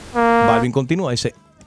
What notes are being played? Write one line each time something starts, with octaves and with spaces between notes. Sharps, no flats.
A#3